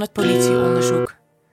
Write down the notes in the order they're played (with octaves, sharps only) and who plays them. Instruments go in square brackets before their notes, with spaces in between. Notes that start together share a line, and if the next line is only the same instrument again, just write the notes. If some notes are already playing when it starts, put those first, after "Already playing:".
[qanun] B2 F4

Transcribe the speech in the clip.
het politieonderzoek.